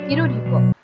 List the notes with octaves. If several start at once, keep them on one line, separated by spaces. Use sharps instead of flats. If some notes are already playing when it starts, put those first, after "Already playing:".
Already playing: F#3 D4 F#4
B2
B2
F#3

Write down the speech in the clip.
quirúrgico,